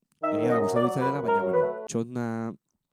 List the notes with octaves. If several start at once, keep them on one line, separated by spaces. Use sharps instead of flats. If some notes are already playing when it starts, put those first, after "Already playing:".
D#3 E5
F#2
D#5
F#3
D5
F#3
F#2 B4
F#2
A#4
F#3
B4
A3